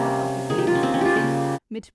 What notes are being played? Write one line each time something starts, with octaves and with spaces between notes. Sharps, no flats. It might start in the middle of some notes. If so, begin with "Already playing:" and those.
Already playing: C3 G3 A#3 C#4
D#3 G#3 G#4
G4
F4
C#4
C4
C#4
F4 G4
C#3 G3 A#3 G4